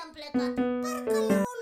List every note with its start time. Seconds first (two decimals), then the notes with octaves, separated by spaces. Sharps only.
0.34 B3
0.57 B3
1.07 A3
1.30 G3